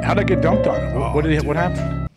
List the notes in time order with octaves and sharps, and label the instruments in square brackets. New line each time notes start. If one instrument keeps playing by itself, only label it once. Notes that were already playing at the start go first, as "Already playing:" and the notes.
Already playing: [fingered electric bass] C2 A#2 F3 A#3 [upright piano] D#5 E5
[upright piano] D5
D5
C#5
C5
E5
[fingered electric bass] C2 C3 E3 [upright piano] D#5
[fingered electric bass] C2 C3 E3 [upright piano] D#5
[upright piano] E5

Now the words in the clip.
How did I get dumped on him? What, what did? He, what oh, happened?